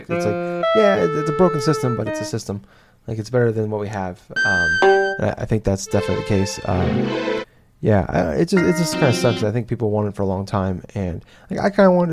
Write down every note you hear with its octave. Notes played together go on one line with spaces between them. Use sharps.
F3
E5
A4
D#4
G6
G3
A4 C5
A5
C3 G#3 A#3 C4 F#4
E4 A4 B4 C5
D#4 F6 A#6 C7
F3 F#3 C4